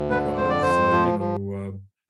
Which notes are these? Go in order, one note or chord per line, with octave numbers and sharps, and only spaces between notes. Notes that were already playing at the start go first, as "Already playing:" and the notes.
Already playing: D2
D3 B4
F2 C5
D5
F2 C5
F3
F3